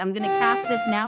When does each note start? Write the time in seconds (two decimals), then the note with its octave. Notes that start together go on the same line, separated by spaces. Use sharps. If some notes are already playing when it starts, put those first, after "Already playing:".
0.23 G4
0.66 F5